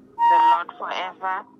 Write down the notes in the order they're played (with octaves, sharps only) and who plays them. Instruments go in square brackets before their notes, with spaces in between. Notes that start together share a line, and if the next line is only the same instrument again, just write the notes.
[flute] A#5